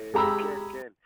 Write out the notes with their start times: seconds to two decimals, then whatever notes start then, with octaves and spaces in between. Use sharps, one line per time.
0.14 G#3 G4 A#5 B5 E6